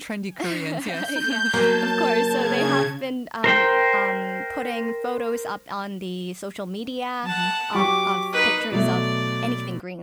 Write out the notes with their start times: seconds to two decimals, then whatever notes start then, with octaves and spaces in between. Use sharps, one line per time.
0.81 G6
1.54 F#3 A#3 B3 A5
2.21 C#3 G#6
3.44 A#4 C5 G5
7.25 F#5 A5
7.75 F#3 G4 C#6 D6
8.33 D#4 B4
8.72 B2 F#3 A3 D5